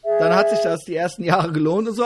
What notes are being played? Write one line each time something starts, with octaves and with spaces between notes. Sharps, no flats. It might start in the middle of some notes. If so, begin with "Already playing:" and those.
G#4 E5